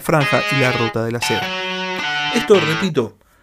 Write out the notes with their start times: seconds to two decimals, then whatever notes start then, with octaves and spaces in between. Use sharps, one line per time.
0.22 G#4 D#5
1.23 F#5 A5
1.42 F#3
1.99 D4 F#5
2.55 A2